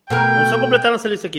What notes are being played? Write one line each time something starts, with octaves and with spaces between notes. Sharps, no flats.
B2 A3 A#4 G5